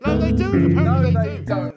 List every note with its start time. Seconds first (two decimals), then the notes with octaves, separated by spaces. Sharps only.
0.05 D2 G#2 A3 B3
0.52 F#2 C#3 E3 F3
1.47 B2 D4